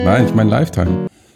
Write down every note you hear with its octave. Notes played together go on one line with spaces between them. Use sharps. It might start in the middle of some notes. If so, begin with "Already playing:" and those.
Already playing: B3
E3 G#3
F2
D3 F#3 A#3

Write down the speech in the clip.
Nein, ich meine Lifetime.